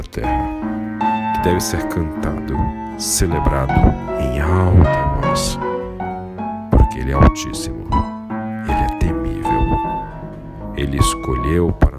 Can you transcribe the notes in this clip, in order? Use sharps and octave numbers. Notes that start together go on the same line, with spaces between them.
D#4 G#5
A2
A2 A5
G#3
D#4
A2
A2 A5
G#3
C#3 G#5
F#1 F#5
F#3 E5
F#2
C#3 D#5
F#1 C#5
F#3 B4
F#2 F#5
A3 G#5
A2 A5
D#4 C#6
E3
A3 B5
A2
D#4 G#5
E3
E3 A5
G#1
G#1
G#2
E3 C#6
G#1